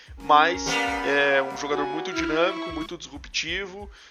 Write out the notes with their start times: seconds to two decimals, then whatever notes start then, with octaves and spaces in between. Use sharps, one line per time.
0.22 C#4 A#4
0.66 G3 A#3 B3
1.72 F#4 G#5
2.09 E4 F6
2.49 C#6